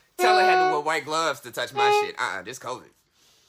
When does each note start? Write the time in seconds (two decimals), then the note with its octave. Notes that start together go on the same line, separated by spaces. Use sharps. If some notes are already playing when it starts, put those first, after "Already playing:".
0.21 F#4
1.77 G#4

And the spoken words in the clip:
Teller had to wear white gloves to touch my shit. Uh-uh, this COVID.